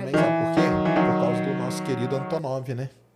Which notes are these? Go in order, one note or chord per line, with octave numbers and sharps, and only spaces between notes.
D#3
E3
D#3 F#3
E3
D#3 F#3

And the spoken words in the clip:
também, sabe por quê? Por causa do nosso querido Antonov, né?